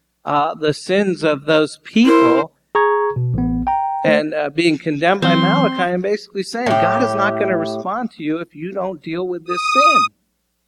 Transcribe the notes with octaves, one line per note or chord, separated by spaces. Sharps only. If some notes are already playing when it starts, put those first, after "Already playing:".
E4 A#4 C5
G#4 A#5 C#6 G#6
B2
A1 B3
G5 A#5
A3 C5
E3 F#3 C4 C6
A2 G4
D#6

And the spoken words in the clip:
uh, the sins of those people and uh, being condemned by Malachi and basically saying, God is not going to respond to you if you don't deal with this sin.